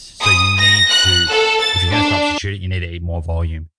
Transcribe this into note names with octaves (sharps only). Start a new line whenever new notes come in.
D#6
A#6
F#6
A4
A6
D4